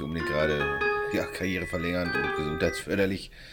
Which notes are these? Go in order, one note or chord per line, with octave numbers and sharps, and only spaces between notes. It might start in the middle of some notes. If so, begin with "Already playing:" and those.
Already playing: C#6
F4 A6
F#4
C#6
G#4
G#4 G#6
D#7
B6
D#6
G4 G6
G#4
G4
D#6
B6